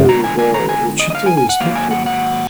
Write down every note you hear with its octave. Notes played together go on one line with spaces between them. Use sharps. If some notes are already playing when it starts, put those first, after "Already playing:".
Already playing: D3 G#3 B3 F4
A#5
G#5
G#5
A#5
G#5
D#5
D#5
F5
G#5
G#5
F#5
G#2 D#3 F#3 A#3 F5
G#5
F#5
F#5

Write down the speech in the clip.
айкидо, да, учител, инструктор